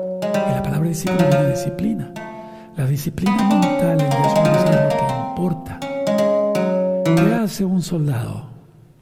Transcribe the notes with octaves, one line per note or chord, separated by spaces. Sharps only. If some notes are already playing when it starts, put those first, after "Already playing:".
Already playing: F#3
G#3
G3
F#3
F3
F3
A3
B3
C4
D4
C#4
C4
A#3
G#3
G#3
F3
F#3
G#3
A3
A#3
C4
C#4
G#3
G#3
F#3
E3
F3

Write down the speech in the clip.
Y la palabra discípulo viene de disciplina. La disciplina mental en Yahshua Mesías es lo que importa. ¿Qué hace un soldado?